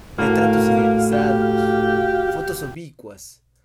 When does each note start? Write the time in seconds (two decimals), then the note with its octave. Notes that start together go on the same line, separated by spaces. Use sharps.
0.19 A2 A#3 F#4 F5
1.12 G4